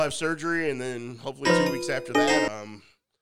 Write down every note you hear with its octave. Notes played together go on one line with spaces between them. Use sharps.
F3 D#4 F4 B4
D#6
D4 A4 D#5
D#4 C5